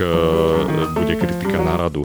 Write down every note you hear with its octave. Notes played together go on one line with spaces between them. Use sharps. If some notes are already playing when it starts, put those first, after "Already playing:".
F3
G3
F#2
D#3
D#6
A3
F3
G2
F#3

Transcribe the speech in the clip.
uh, bude kritika na radu,